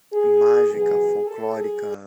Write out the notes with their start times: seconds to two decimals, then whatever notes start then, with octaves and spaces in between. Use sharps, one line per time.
0.13 G#4
0.70 F#1 E2 B2 F#3 B3 G#4
1.26 A4
1.54 G#4